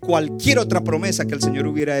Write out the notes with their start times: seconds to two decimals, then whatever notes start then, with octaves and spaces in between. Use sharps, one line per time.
0.03 A2 F#4
0.26 A3
0.50 A2
0.72 A2
0.95 A3
1.20 A2
1.43 A2 F#4